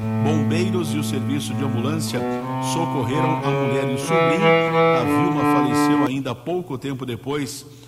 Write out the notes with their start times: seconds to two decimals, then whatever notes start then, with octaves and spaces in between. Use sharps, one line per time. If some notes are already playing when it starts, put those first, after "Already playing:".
Already playing: A2
0.82 A2
1.46 A2
2.11 B2
2.44 C3
3.09 C3
3.41 C#3
4.06 E3
4.38 E3
4.71 E3
5.03 D3
5.36 D3
5.68 D3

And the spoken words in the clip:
Bombeiros e o serviço de ambulância socorreram a mulher e o sobrinho. A Vilma faleceu ainda pouco tempo depois